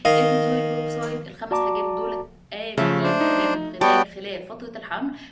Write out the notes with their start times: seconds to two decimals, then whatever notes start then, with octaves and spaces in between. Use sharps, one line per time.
0.05 D#3 D#5 F5
1.51 F#4 D5 A5 A#5 D6
2.78 C#3 F3 A3 E5
3.03 D4 C5
3.21 D#4
3.81 G3 B3 F#4 C#5 G5 A5